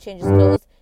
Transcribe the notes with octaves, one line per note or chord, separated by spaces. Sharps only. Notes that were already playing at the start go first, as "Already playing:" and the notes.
G2